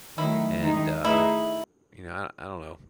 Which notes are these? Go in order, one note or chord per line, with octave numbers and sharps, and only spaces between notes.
D#3 F#3 A3 E4
D#3 G#3 D#4
A3 D#4 E4 G#4 B4